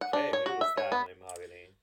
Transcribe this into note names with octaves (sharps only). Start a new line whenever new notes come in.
F#5
D4
C#5
F#4
E5
C#5
B3